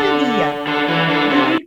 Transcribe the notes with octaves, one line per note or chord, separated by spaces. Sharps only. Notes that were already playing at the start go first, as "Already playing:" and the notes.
Already playing: D3
D3
E3
D3
C3